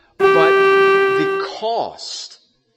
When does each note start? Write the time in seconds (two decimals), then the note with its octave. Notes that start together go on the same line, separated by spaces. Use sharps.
0.22 G4